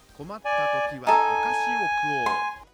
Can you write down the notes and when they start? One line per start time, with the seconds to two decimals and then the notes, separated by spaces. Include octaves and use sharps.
0.45 D5 G#5
1.07 D#4 A4 G#5
2.26 C6